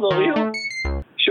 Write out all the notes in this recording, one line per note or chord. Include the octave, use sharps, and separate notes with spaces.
D#3
A3
C#7
C7
C#2